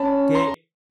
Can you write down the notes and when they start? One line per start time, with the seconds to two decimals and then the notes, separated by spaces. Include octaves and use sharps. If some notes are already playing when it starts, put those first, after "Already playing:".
Already playing: C#4 A5 B5
0.34 A#5 C6